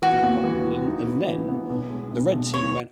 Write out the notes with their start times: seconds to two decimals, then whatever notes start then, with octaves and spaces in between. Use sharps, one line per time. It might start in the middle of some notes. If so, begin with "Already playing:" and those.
0.02 E3 F#4
0.23 D#2
0.44 E3
0.64 E3
0.86 D#4
1.07 B3
1.28 E3
1.48 B3
1.70 B1
1.90 G#3
2.12 B1
2.32 B1
2.53 D#2 C#5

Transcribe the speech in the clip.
no problem. And then, and then the red team went,